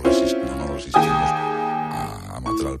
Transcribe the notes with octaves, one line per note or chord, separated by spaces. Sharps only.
C4 C#4 E4 F4
D#2 G4 G#4 G#5 D#6
A2 C#6